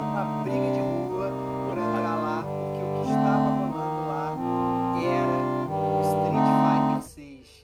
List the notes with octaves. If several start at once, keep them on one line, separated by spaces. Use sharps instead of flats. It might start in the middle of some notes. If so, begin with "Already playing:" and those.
Already playing: D3 A3 D#4
C3 G3 D4
C3 G3 A#3 D#4
A#2 A3 D4 F4
G2 D3 G3
D3 A3 C4
D#3 A#3 D#4
A#2 F3 C4
C3 G3 D4 F4
G2 D#3 G3
D3 A3 C4 D#4